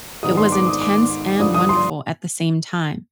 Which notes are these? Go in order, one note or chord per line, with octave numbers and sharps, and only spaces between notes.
G#2 D#3 B3 D4 D#6
C6
D6
D#6
D6
G2 D3 F3 D#6
D#6
C6